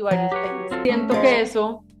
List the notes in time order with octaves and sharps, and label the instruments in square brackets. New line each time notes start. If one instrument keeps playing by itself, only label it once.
[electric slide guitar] F3 [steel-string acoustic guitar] F#3
[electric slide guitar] G4 B4 C#5
C4 F4 A4
A3 C#4
[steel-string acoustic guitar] F3 G#3